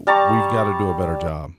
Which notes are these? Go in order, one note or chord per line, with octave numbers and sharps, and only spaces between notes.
G3 A5 A#5 C#6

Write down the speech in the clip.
we've got to do a better job.